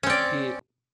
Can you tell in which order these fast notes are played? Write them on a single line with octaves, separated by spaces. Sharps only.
C#4 C4 D5